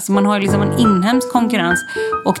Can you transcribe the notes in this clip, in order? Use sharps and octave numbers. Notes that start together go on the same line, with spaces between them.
B4
G1
E6
B4
B3
G6
A4
D#6